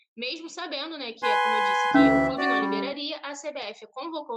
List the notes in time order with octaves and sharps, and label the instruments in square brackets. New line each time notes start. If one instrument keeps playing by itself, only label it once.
[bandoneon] B4 G#5 C6
[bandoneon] D2 E3 E5 [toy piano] C#4
[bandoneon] F#4 D5
G3